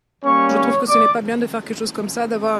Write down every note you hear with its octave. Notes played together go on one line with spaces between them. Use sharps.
G3 A#3 C#4 C#5 C#6
C#5 C#6
D5 D6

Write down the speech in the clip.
Je trouve que ce n'est pas bien de faire quelque chose comme ça, d'avoir un